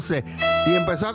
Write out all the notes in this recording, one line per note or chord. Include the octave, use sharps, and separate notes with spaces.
E5